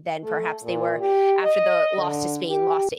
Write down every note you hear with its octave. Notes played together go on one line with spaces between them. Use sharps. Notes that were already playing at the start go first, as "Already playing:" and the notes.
A3
A#2
G4
D#5
D3
G4